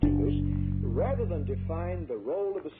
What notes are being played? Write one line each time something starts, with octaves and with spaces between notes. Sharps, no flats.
F#1 D4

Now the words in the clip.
do this, rather than define the role of the